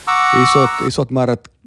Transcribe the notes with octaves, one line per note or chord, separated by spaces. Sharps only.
F#5 A#5 C#6 D6 E6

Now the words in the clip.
isot, isot määrät